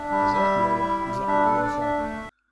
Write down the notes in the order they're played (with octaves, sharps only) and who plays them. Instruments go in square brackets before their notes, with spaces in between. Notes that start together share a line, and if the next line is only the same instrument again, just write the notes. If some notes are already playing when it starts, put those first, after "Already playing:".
Already playing: [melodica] D4 E5
G3
G3
E4
G3
G3
D4 E5
A4
D4
B4
D5
D4
E5
A3